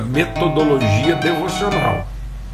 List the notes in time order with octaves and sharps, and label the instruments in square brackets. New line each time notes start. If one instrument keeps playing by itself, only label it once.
[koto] A2
D#3
A3
D#3 D#5
F#3 F#5
D#3 F#5 G5
F#3
F#5
D#3 D5